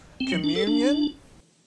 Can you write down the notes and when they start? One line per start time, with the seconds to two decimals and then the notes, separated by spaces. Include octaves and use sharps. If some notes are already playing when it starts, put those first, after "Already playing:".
0.20 C4
0.32 F#3
0.44 D4
0.55 A4
0.67 D4